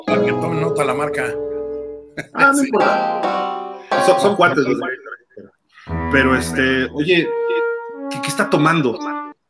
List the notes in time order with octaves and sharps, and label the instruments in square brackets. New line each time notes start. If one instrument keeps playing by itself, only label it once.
[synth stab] B1 G#2 G#4 [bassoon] E4
[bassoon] D3
[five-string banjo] F3 G#3 A#3 C4 G4
G3 C4 F#4
C4 F4 G4 C#5
[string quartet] E2
[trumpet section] A#4
C#4
D4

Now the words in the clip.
que tome nota la marca. Ah, no importa. Son, son cuates los Pero este, oye, ¿qué, ¿qué, está tomando?